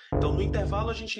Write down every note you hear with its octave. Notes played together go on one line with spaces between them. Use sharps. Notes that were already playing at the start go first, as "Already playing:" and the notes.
G1 C#2